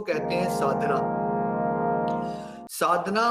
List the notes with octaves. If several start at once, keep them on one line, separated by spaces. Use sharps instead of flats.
C#2 D#3 F3 G#3 A#3